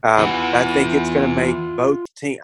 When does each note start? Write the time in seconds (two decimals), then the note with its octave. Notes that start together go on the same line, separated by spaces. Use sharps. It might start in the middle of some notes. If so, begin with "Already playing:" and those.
0.18 E2 E3 F4 F#5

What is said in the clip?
Um, I think it's going to make both teams.